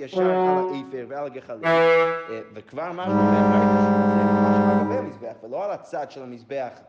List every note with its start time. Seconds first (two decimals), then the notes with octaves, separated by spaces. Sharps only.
0.14 F#3
1.63 E3
3.03 G#2 G3